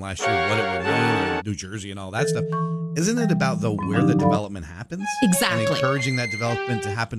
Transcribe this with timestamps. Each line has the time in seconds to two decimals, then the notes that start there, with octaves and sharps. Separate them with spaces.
0.21 G4 A#4 C#5 F5 F#5
0.82 D#3 C#4 G4 A4 F#5 A5
2.18 D#3 E3 A4
2.52 E3 C#6
3.17 E3 G3
3.79 G#2 F#3 C#4
3.94 D3 F3 F#3 D4 D#4 G4
4.19 G2 F#3 A4 D5 F5 B5
5.02 G#5
5.35 C#5
6.00 C7
6.48 G4